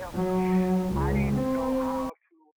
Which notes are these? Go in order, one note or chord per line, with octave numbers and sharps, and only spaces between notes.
F#3
C#2
C4